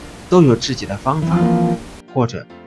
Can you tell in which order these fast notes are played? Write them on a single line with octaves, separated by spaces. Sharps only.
E3 C4 F3 F4 A#3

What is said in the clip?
都有自己的方法或者